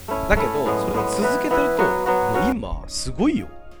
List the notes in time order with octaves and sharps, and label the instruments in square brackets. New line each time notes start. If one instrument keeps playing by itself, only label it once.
[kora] A3 C#4 E4
A3 C#4 E4
A2 G#3 B3
A2 G#3 B3
E3 B3 E4 B4
E3 B3 E4 B4
F#3 B3 F#4
F#3 B3 F#4
C#4 F#4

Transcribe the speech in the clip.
だけどそれで続けてるともう今すごいよ。